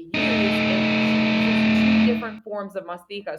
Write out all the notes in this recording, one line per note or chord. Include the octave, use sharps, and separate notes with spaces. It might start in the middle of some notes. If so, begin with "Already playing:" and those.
A3 D#4